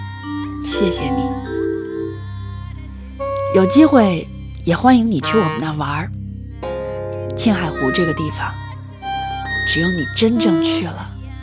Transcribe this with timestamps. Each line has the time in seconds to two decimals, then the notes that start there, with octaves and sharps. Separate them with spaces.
0.23 D4
0.72 F4 A4 B4 D5 B5
0.96 C4 C#4 B4 F#5 G5
1.44 E4 G4 A4
3.20 C#5
5.23 D#3
6.63 F3 G#3
7.75 D#5
9.04 G5
9.47 A#6
10.37 E4